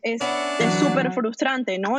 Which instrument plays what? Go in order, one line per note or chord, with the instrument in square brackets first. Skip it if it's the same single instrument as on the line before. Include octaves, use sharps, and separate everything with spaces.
[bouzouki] B3 C#4 E4 [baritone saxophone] D4
[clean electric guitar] D3 E3 [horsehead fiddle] F#3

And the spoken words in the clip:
es es súper frustrante, ¿no?